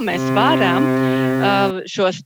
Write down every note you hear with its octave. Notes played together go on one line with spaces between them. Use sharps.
C3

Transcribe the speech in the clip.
mēs varam šos